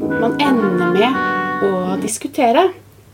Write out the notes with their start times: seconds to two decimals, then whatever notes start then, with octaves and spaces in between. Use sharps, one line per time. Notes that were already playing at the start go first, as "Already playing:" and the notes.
Already playing: F#2 D#3 G#3 B3
0.10 B4
0.44 D3 G3 A#3 F#4
0.62 F4
0.78 F4
1.13 D3 F#3 B3 F#4
1.83 D3 F#3 A#3 C#4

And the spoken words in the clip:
man ender med å diskutere.